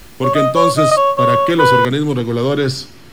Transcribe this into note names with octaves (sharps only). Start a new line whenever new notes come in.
C#5
D#5
C#5
D#5
D#5
C#5
C#5
B4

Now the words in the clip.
porque entonces, ¿para qué los organismos reguladores